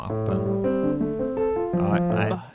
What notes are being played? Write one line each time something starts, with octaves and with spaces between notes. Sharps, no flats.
A2
G3
G3
C4
D3
A3
C4
A4
F4
F3
F3
A2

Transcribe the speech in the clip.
appen. Nej, nej. Va?